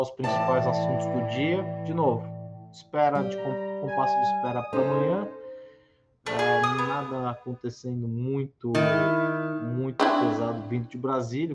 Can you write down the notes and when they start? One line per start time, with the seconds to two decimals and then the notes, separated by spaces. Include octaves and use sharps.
0.24 A2 E3 D5 A5
3.15 G3
3.37 A#5
3.87 G#5
4.43 D#6
4.73 C#4 D#4 A4 C5
6.27 A3
6.39 G#4
6.63 D#6
6.78 B3
8.75 D#3 E4
10.00 C4 D4 E4